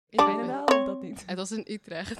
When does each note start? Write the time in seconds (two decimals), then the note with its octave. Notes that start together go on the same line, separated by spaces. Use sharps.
0.18 G3 D4
0.68 C4 C#5